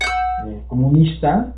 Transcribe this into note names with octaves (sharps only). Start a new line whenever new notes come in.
F#5 E6 G6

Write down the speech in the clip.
eh, comunista